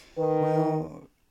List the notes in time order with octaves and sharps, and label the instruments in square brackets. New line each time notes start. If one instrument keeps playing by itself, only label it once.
[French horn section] D#3 [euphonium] B4